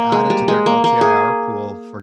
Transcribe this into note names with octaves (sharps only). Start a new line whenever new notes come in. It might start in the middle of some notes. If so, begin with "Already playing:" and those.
Already playing: A#3
G#3
G3
G#3
A#3
A#3
G#4